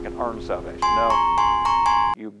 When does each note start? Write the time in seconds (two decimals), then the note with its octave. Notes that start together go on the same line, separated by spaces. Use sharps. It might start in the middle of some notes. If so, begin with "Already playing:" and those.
Already playing: C4 F4 G#4
0.82 G#5 C6
1.10 A#5 C#6
1.38 G#5 C6
1.65 A#5 C#6
1.86 G#5 C6